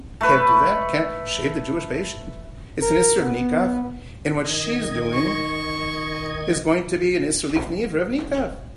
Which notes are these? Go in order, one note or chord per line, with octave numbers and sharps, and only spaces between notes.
A3 B4
A#4
B3
D#3 D#5 G#6
D#4 C#6